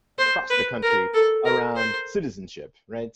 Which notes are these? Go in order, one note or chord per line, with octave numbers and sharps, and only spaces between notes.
C5
B4
A#4
A4
A#4
C5